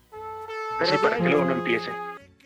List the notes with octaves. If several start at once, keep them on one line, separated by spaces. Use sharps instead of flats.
A4
A4
A4
F3 G#4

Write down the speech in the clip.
Pero para de que luego no empiece.